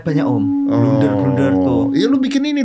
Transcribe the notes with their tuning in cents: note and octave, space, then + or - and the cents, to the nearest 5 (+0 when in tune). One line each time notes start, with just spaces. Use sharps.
C#4 +25
C#4 +0